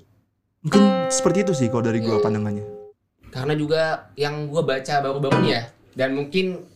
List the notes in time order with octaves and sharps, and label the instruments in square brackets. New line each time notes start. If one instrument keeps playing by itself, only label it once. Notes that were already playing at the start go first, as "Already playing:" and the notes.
[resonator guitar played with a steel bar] C4
[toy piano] G#4
[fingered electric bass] C3 A3 [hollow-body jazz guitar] G3 D#4 B4